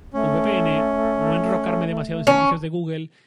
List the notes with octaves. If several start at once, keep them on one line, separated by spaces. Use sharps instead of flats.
A3 C#4
C#4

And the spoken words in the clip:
VPN, no enrocarme demasiado en servicios de Google